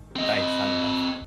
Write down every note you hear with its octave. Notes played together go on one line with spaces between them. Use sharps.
C4 D#5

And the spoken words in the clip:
第3弾